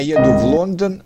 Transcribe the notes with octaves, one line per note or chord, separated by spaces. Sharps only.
C#2 C3 D#3 D#5